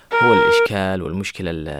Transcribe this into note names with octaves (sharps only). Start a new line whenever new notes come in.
A#4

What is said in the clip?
هو الإشكال والمشكلة